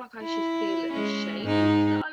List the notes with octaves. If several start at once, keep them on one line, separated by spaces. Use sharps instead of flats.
E4
G#3 C#4
G#2 D#4